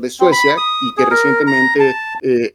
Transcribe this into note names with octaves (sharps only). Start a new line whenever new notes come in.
C4
B5
D#6
G#4
A#4
A#5
A5